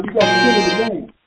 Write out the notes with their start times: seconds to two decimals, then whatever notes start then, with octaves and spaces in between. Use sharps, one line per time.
0.22 A#2 F#3 G#3 F4 A#4 C5 D5 C6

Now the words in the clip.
you got skin in the game,